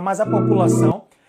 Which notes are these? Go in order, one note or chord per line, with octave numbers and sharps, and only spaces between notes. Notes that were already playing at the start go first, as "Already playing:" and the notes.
B2 F#3 A3 E4 C#5 E5
B4 D5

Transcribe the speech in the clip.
mas a população.